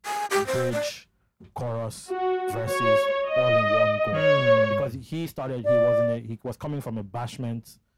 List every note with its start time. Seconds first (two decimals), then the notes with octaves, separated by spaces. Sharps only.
0.06 G#5
0.31 G4
0.47 C5
0.72 D5
2.10 F#4
2.69 C#5
3.28 D#5
4.17 C#5
5.64 D5